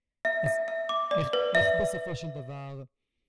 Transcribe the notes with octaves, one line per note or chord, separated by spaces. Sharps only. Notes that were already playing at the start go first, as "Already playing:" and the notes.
E5
E5
E5
D6
D5
B4
E5